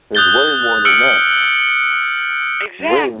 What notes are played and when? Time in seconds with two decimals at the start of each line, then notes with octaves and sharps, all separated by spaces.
0.15 D#6 F#6 G6 A6 G7
0.85 E6 F6 C#7 D7 F#7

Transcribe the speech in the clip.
is way more than that. Way Exactly.